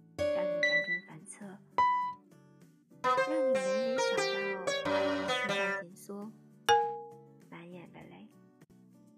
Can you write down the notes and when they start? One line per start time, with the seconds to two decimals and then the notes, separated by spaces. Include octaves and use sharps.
0.19 D4 C#5
0.63 B6
1.78 B5
3.04 B3
3.17 C5
3.55 C4
3.98 A#4
4.17 G4
4.67 C#5
4.85 F#2
5.28 B3
5.49 G3
6.69 A#4 G#5